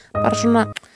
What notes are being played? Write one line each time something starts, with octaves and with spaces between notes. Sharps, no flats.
G#2 D#5 D#6